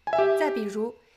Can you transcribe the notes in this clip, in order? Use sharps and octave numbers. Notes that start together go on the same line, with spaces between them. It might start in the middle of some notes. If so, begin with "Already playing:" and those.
G#5
E5
G4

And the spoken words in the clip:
再比如，